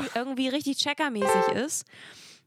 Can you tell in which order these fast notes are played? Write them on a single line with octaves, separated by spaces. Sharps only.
C5 G4 A4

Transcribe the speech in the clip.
die irgendwie richtig checkermäßig ist